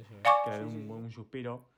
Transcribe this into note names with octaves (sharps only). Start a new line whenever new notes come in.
D5 F5 G#5 C#6 D6